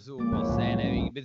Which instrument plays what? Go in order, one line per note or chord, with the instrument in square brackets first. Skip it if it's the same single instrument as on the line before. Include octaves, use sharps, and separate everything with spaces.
[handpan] F3 G#3 A#3 [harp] D6 A6
[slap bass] F2 [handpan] F3 [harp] B3 C#4 E4
[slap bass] C2 [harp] A2 E3 F#3
[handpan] G#3 C4
C#4
[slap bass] G#1 D2 A3